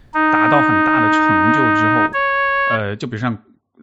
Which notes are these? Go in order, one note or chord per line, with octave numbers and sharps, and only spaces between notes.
D#4
C#5